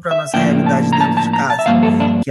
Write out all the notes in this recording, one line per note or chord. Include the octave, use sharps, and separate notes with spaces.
E5
A2 F3 A#3 D4 G5
A5
A#5
A5
A5
A#5
A5
E5
G2 F3 A#3 F5
A4
D4